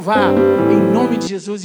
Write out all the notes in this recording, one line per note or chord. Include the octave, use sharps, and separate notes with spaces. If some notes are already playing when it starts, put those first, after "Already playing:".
G2 C4
G3
A2 E3
E3
B3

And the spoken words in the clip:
vá? em nome de Jesus,